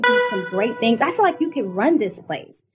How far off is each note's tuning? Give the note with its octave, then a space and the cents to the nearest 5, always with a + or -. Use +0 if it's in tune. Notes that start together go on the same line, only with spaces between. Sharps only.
B4 -10